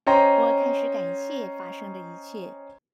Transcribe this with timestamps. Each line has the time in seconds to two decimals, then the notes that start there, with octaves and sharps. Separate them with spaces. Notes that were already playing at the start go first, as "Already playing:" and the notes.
0.07 C#4 C5 D#5 G5 A#5 C6